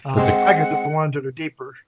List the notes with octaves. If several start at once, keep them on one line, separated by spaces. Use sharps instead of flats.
G#3 C4 F#5